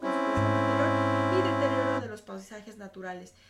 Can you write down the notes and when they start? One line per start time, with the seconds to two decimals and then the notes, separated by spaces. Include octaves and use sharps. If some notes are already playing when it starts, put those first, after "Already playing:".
0.02 C4 C#4 E4
0.36 G#2